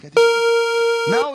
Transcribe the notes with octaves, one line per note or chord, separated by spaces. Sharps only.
A#4